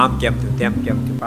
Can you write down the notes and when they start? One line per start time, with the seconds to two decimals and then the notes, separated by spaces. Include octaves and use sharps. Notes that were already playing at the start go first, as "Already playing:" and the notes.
Already playing: G3 A3
0.09 C2
0.29 B2
0.50 C3
0.63 G#3 A#3
0.69 F#1
0.76 B3 C#4
0.89 C3 A#3 C4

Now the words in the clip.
આમ કેમ થયું, તેમ કેમ થયું? પણ